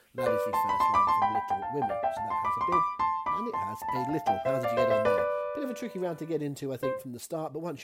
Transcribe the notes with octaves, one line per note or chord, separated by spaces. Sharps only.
C5
B4 D5
A5 C6
B5
A5 C6
B5 D6
A5 C6
G5 B5
G5 B5
G5
F5 A5
G5
D5 F5
E5 G5
F5 A5
A5 C6
B5 D6
C6
B5 D6
A5 C6
B5 D6
A5 C6
A5
B5
F5 A5
F5 A5
E5 G5
C5 E5
D5 F5
C5 E5
C5 E5
B4 D5
B4 D5
C5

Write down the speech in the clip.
That is the first line from Little Women. So that has a big and it has a little. How did you get on there? Bit of a tricky round to get into, I think, from the start, but once